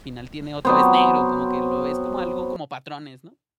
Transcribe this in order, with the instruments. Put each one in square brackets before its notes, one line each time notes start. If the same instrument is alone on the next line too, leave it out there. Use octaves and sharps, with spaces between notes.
[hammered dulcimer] F#3 B3 C4